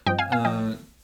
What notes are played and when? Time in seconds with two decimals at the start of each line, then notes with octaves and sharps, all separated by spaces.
0.06 G2 F3 C4 D#5 G5
0.18 F5 G#5
0.32 F5 G#5
0.45 F3 D#5 G5